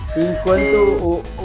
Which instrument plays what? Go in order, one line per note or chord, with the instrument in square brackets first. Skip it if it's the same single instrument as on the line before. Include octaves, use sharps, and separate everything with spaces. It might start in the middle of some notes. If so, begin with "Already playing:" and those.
[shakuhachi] D#5
[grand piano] C#4 C7 [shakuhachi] G#4